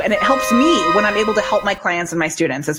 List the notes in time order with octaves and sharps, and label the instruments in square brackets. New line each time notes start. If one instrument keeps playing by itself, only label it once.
[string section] C5 B5 D#6 [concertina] D#5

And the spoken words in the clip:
And it helps me when I'm able to help my clients and my students as